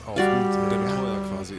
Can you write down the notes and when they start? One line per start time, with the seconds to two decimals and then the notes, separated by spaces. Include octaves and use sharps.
0.16 G3 F#4 D5 F5